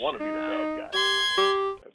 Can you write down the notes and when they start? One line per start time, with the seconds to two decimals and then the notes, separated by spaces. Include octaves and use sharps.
0.20 D#4
0.94 G4 C6 G#6
1.38 G4